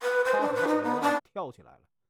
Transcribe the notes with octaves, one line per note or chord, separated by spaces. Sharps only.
B4
C5
D4
B4
D#4
B3
D4